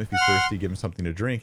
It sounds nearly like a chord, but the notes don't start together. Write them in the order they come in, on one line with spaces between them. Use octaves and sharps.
F#5 F6 C6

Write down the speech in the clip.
If he's thirsty, give him something to drink.